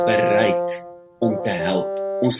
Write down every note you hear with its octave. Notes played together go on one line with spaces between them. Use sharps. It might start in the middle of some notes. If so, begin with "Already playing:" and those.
Already playing: F3
F3
G3
F3
G3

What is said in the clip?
bereid om te help. Ons